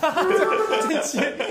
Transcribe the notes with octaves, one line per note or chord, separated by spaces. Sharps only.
F#4
G4
A4
A4
A4